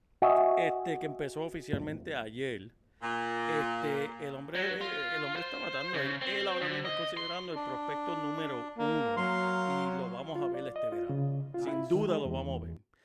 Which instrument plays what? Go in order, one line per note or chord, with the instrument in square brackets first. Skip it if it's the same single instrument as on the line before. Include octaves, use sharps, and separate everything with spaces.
[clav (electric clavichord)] F#4 D#5 E5 G#5
[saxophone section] A#2
[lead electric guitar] F#3
F4
C5
C#3
C4
D3
D#5
C6
[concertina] D4
[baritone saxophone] A#3
[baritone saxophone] F#3 [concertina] F5 C6
[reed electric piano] F4
D5
D#5
F4
C#3
F4
E4
D#3
G#3
E2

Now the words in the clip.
este, que empezó oficialmente ayer, este, el hombre, el hombre está matando. Él, él ahora mismo es considerando el prospecto número uno y lo vamos a ver este verano. Sin duda lo vamos a ver.